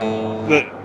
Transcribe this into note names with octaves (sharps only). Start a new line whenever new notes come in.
A2